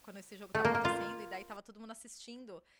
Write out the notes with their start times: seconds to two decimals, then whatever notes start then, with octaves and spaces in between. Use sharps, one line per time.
0.55 A3
0.65 A#3
0.75 A#3
0.85 F4